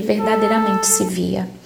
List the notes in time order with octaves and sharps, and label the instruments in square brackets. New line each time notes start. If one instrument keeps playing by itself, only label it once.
[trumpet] A4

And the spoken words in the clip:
verdadeiramente se via.